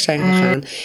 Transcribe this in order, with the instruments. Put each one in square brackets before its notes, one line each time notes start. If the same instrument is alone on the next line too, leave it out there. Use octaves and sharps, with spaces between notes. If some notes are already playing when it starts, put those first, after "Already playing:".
[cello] F#3